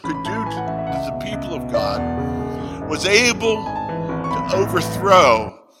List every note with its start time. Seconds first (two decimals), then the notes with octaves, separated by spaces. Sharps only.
0.04 A1 B5
0.14 B5
0.25 A2 A5
0.36 B5
0.46 E3 G#5
0.57 F#5
0.67 A1 E5
0.78 E5
0.87 C#2 F#5
0.95 E5
1.11 B2
1.32 C#2
1.53 B2
1.74 E1 D5
1.96 E2
2.17 C#3
2.39 E1
2.60 A1
2.82 G#2
3.03 E3
3.23 A1
3.45 G#1 B5
3.55 A5
3.66 G#2 G#5
3.76 A5
3.89 E3
4.09 G#1
4.24 C#6
4.31 B1 B5
4.52 A2
4.74 E3
4.95 B1
5.16 E1 A5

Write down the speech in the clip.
could do to the people of God was able to overthrow